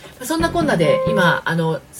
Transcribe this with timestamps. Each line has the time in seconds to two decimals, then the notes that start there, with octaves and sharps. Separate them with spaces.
0.40 F#1 F#3
0.60 E3 G#3 A#3
0.84 C5
1.06 E3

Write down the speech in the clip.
そんなこんなで今あの